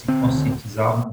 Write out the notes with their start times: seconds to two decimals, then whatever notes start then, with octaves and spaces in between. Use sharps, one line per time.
0.08 D3 C4
0.23 D2
0.38 D3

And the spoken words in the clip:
se conscientizavam